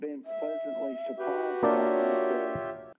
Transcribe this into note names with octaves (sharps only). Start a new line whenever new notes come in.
E5
F#4 G4 B4
A#3 D4 F4 G4 C#5 D5 E5